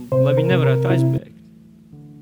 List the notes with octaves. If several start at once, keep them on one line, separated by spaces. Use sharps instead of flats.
C3 C5
A#4
C3
A#4
C3 E4